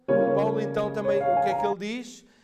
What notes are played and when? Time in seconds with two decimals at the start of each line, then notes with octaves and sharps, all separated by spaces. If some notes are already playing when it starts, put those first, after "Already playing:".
0.08 C#3 G3 A#3 C#4 F4 C#5
1.05 C#5
1.21 F5
1.36 G#5
1.52 A#5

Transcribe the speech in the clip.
Paulo então também, o que é que ele diz?